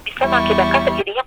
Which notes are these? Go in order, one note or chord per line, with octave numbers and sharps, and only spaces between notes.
E2 G3 E4 C#6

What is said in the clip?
bisa mengakibatkan terjadinya